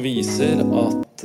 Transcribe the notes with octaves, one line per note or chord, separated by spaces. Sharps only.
G#2 F#4
D#4
B3
C#4
D#4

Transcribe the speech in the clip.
viser at